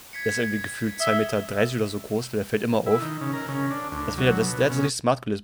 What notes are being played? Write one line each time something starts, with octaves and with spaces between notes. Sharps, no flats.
G#6 B6 C#7
E5 D#6 E6 G7
E4
D#3
C#3
A#4
C#3
D4
D2
F#3
B2
C#3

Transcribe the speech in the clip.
Der ist irgendwie gefühlt 2,30 Meter oder so groß, der fällt immer auf. Das finde ich, das, der hat das richtig smart gelöst.